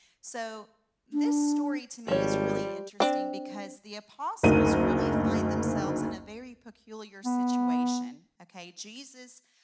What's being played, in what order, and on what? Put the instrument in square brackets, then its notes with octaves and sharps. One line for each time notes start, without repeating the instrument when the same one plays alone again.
[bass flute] D4
[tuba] G#1 [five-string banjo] F3 C#5 [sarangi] G3
[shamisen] C4 D4
[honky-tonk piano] F#1 D2 A#3 D#4 D#7
[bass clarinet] B3